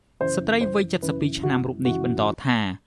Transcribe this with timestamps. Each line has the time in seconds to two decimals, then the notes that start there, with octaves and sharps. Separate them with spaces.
0.20 F#2 C#3 E3 C5
0.61 C5
1.02 F#2 C#3 E3 B4
1.43 F#4
1.85 F#2 C#3 E3 F#4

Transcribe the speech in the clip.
ស្ត្រីវ័យ72ឆ្នាំរូបនេះបន្តថា